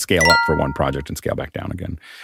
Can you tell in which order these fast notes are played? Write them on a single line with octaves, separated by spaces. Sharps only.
B6 A#5 F6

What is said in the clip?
scale up for one project and scale back down again